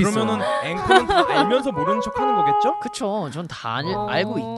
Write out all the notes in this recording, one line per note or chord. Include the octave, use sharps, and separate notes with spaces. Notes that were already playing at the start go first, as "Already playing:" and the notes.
F#3
G#3
B3
C#4
G#4
F#4
E4
C#5
B4
G#4
B4
C#5
B4
B4
G#4
B4
G#4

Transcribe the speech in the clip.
그러면은 앵커는 다 알면서 모르는 척 하는 거겠죠? 그쵸? 전다 어. 알고